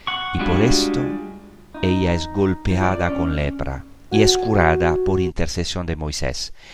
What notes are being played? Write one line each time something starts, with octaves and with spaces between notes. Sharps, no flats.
F#5 C#6
G3 G#3 D4 F4 F#4
D#4
F3
D5
C#4
F#4 G#5 A5